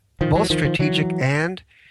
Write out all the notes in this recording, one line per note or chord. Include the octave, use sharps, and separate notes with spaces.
D#3 F3
E3 F#3
D#3 F3
D#3 F3
E3 F#3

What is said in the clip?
both strategic and